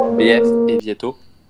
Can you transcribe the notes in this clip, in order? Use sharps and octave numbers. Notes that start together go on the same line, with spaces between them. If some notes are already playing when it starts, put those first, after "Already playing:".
Already playing: A#3 C#5
A#3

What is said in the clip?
BF et Vieto.